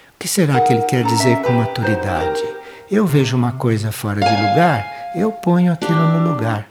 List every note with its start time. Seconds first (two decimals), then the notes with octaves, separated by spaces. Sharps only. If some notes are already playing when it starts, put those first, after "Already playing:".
0.53 D#4 G#4 A#4 F#5
1.01 C#4 A4 A#5
1.18 C#4 E5
1.43 G4 G#4 B4
1.82 D#4 F#4 C5
2.17 G4 A#4
3.09 C3
4.22 F5 G#5
5.82 D4 G4